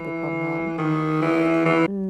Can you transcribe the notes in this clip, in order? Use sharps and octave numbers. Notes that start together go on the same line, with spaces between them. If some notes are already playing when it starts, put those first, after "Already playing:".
Already playing: E3
D#3
E3
E3